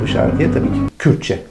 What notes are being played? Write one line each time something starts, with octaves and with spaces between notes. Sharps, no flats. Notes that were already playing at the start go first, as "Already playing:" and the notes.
Already playing: G1 F#2 C#3
C4
B3
B3
C4
C#4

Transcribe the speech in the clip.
bu şarkıya. Tabii ki Kürtçe.